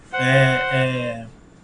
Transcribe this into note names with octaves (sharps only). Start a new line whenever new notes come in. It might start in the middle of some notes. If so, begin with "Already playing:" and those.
C5 F#5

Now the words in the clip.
é, é,